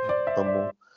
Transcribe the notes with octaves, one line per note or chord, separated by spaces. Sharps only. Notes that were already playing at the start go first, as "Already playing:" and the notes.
Already playing: C5
D5
E5
D5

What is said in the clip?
Né? Vamos,